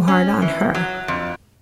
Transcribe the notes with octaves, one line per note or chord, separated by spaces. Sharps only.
C#4
E3
F#3
F2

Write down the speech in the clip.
hard on her?